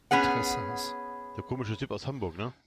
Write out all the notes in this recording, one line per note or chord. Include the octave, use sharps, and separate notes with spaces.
B3 C#4 G#4 F#5